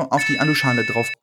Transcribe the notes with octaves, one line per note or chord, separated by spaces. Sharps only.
A6 C#7 E7